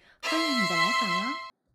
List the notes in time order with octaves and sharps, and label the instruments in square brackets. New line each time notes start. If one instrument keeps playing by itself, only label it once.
[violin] E5 C6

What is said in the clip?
欢迎你的来访哦。